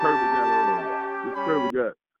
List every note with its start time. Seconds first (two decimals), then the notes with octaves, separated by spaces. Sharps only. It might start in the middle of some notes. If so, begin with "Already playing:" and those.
Already playing: C#4 G4 A5
1.36 G3 C#4 G4 B5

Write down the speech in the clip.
Kirby got, uh, Mr. Kirby got,